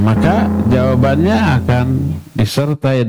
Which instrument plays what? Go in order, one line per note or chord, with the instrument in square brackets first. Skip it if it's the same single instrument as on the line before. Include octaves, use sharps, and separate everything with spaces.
[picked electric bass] F2 G#3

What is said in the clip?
maka jawabannya akan disertai